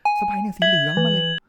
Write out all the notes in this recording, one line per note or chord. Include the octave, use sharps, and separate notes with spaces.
G#5
E5 G#6 F#7
E3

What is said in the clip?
สบายเนี่ยสีเหลืองมาเลย